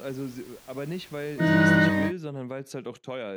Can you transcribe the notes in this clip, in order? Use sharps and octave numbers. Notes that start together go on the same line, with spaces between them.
G2 E3 D#4 F#6